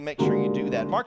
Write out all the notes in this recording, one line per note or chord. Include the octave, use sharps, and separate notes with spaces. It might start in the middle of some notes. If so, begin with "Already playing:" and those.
D3 G3 G#3 A#3 D#4 F#4